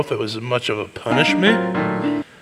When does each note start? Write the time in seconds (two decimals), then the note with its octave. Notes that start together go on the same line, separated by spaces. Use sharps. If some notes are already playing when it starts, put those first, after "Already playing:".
1.10 C2 B3 D#4 F5 G#5 A#5
1.27 G3 D4
1.46 A2 F#3 C4 F4 A#4
1.74 A#2 D#3 A3
2.04 D4 E4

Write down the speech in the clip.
if it was as much of a punishment